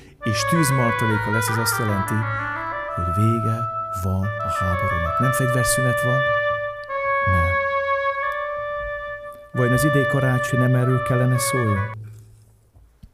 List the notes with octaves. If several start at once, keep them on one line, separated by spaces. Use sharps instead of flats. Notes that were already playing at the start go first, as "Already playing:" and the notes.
D5
C#5
B4
C#5
B4
A#4
B4
G4
A#4
G4
E4
D4
C#4
D4
E4
D5
E5
D5
E5
D5
C#5
D5
E5
D5
D5
D5
C#5
C#5
D5
D5
E5
D5
D5
D5
C#5
D5
C#5
B4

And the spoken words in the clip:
és tűzmartaléka lesz, az azt jelenti, hogy vége van a háborúnak. Nem fegyverszünet van? Nem. Vajon az idei karácsony nem erről kellene szóljon?